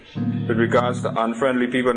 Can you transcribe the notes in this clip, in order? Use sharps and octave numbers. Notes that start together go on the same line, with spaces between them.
A2 D3 F#3 A#3 B3